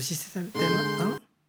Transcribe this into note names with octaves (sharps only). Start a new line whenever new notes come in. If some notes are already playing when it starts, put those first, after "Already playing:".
G#2 D3 G#3 C6 G6